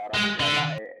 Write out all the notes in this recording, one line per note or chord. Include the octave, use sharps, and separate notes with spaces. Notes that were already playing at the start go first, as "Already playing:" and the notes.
G#3
D3